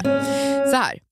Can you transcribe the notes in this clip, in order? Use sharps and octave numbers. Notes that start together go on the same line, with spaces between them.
C#4